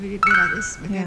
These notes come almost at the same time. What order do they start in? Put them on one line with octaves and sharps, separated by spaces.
E6 C#7 F#6 G6